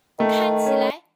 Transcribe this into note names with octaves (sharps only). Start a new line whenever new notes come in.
D#3 A3
C#4